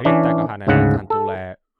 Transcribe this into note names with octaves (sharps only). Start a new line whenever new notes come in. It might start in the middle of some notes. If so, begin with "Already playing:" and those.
E3 C#4 D4
D2 G#2 C#3 F#5
A4